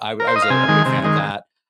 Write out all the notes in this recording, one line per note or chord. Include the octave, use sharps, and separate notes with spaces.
A#4
C5
D#5
F5
C3 G#5
D#3 G#3
C3
D#3 G#3